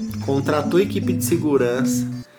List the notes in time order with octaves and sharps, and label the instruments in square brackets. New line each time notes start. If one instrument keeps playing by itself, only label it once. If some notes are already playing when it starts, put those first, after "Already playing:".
Already playing: [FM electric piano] A3
G#2
F#3
C#4
A3
G#2
B3
B2
F#3
B2
B3
B2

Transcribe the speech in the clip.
contratou equipe de segurança,